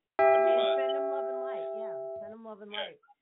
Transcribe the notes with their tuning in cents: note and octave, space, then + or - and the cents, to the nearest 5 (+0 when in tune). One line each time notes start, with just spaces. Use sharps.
G4 +0 E5 +0 G5 +45